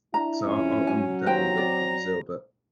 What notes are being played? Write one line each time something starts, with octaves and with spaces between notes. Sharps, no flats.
D4 E4 A#5
F2 C#4
F#3 G#5
D#2 B4 C5 G5 A#5
C4 D5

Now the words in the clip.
so I, am definitely rooting for Brazil, but